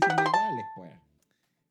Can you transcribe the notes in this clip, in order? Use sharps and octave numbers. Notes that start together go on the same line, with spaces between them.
G4
F#5
G4
C6
A5